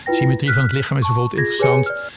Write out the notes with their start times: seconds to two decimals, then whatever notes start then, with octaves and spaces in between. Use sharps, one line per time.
0.06 E4 F4 B4 G5 A#6
0.46 F6 F#6 B6
1.02 A5 C#6
1.37 F4 G#4 G#6 A#6
1.59 G4 G#4 B4 C#5 G#5 C#7
1.86 D5 F6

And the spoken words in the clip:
Symmetrie van het lichaam is bijvoorbeeld interessant.